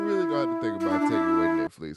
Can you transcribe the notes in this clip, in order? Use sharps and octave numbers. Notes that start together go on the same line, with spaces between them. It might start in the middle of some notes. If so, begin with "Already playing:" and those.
Already playing: E4
E4
D4
D4
E4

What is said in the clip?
really gonna have to think about taking away Netflix